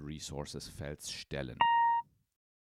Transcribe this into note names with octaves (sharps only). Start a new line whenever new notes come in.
A#5